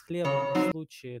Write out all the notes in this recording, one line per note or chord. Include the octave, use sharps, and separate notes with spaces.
C#3 C#5
F#3 C4 D#4